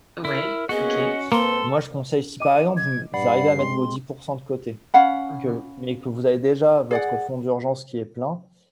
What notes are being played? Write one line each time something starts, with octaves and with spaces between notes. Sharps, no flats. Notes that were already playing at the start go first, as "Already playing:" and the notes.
E4 A#4
A#3 B3 C#4 F#4 G#4 D#5
G#2 A#3 C4 A4 B4 C6
D#5 D6 D#7
G#6
G2 D5 F#5 B5 C7
G#3 C4 C6
C#4 F5 F#5 B5
G#4 D5 F#5